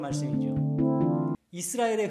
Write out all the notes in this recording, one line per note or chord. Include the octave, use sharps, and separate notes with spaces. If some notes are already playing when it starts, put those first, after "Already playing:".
D3 D4
A3 C4
D3 D4
A3 C4 E4
E3 D4 F4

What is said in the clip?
말씀이죠. 이스라엘의